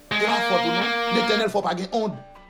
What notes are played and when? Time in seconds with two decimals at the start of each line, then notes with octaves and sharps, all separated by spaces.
0.12 G#3
0.29 A#3
0.82 A#3